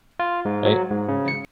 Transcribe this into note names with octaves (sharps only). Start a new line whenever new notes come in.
F4
G#2
F#3
G#2
C#3
C#7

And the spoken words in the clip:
Eight. Yeah,